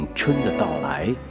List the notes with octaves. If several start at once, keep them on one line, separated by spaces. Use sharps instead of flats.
C#2 A2 B3 C#5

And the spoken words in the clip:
春的到来，